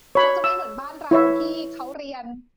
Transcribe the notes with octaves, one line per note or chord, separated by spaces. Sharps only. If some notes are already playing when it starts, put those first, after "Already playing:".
C#5 B5
E6
E4 C#5 E5